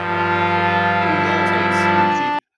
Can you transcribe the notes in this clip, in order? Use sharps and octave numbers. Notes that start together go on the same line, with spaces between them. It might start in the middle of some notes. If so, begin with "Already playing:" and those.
Already playing: G2 F3
F4
E4
D4